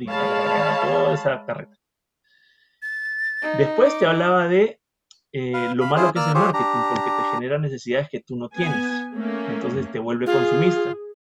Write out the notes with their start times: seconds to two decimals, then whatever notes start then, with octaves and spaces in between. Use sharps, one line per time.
0.10 G#3 C#5 F5 A5 B5
2.82 A6
3.43 D#4
3.84 D6
5.54 B4 F5
5.81 F5 B5
5.96 C#4 E4 F4 G#4 C5
6.16 A#3 D5 E6 F6
6.34 F4 G4 G#4 C5 C#5
6.53 D4 G4 A#5
8.56 B3 G#5
9.14 A3 A#3 C#4
10.26 F4 G#4